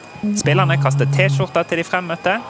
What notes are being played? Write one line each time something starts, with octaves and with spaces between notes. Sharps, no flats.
G#3
C#3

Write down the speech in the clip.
Spillerne kastet T-skjorter til de fremmøtte,